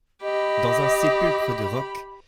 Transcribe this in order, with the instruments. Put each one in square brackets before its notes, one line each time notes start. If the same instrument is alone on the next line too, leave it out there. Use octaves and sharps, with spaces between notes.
[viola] G4 B5 [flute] D#5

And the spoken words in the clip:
Dans un sépulcre de roc,